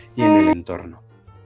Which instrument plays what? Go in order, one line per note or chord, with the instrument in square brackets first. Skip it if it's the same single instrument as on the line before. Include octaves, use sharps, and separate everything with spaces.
[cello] D#4